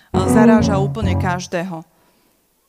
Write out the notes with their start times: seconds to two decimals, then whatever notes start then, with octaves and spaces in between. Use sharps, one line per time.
0.14 F#2 C#3 F#3
0.27 B3
0.36 A#3
0.58 F2 C#3
1.02 F#2 C#3